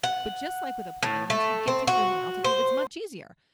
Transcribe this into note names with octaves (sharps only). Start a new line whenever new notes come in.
F#5
A2
A3
C4
F#4
C5